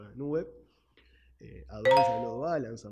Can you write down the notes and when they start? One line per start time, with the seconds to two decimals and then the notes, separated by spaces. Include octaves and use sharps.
1.85 C5
1.91 A#5
1.97 F5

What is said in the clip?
nube. Eh, Advanced Load Balancer,